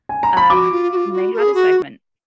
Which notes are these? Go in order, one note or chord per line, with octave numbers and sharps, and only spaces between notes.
G#5
A#5
B5
F#4 D6
F4
F#4
F4
F#4
A#4
G#4
F#4